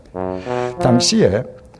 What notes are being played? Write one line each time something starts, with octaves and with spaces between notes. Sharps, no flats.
F#2
B2
F3